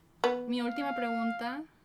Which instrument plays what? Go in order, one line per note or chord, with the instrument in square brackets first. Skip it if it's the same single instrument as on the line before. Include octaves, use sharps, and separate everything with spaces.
[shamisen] B3
[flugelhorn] F5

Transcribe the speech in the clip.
mi última pregunta